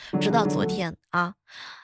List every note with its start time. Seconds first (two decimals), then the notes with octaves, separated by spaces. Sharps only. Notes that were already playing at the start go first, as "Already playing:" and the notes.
0.13 D3 F#3
0.29 C#3 E3
0.45 D3 F#3
0.60 F#3 A3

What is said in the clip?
直到昨天啊。